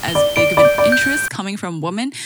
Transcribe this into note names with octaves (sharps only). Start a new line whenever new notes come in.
G7
D5
D5 D7
D5
G6
D5
G6